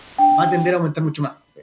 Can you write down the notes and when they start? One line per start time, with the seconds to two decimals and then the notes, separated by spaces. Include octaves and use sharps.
0.19 D4 G5